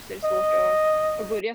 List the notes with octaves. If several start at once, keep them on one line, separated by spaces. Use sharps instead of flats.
D#5